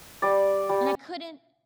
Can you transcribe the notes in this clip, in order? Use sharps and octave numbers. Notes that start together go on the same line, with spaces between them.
G3 D5
G3